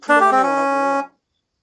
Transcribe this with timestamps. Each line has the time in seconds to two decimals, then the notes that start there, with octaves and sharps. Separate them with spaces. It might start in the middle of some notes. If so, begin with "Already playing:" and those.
0.09 D4
0.20 G4
0.32 C4
0.43 C#4